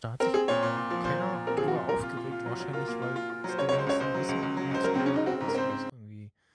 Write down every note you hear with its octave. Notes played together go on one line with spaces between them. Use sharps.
C4 A#4
C4 G#4
A#2 C#5
A#2
A#2
F3
A#2 C5
A#2
A#2
C4 A#4
G#4
F3
F#4
A#2
C3 A#4
F4
F4
F4
F#3
F#3
F4 A#4
A#3
F4
F4
F4
F#3 C5
C#3 C#5
C#5
C#2
C5
C#2 C#5
C#2 C5
F#3
C#2
C#2
F#3
C#2 C5
F#3 A#4
C4
C#3
C#4
C#3 D#4
C4 F#4
G#2
A#4
C4 C5
C5